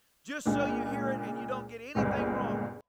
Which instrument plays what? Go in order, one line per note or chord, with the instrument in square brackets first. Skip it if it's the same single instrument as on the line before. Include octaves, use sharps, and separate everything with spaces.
[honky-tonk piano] C#2 A#2 D4
G1 C#2 A#2